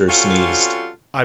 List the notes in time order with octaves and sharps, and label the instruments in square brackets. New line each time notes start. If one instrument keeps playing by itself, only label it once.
[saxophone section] G3 C4 C#4 F4 F#4 A4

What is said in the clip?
or sneezed. I